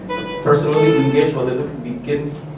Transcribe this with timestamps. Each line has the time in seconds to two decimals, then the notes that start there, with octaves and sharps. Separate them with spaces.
0.09 B4
0.73 A4